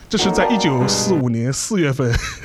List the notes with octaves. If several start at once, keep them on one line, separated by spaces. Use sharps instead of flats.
A#3 C#4 D#4 F#4 A4
A#4 D5 F5 G5 A5
G2 B2 G#3